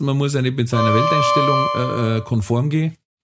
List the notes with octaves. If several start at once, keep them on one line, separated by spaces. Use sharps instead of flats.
D5 C6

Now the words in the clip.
man muss ja nicht mit seiner Welteinstellung äh, äh, konform gehen.